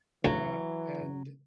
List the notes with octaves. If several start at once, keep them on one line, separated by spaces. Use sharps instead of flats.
D2 E3 F#3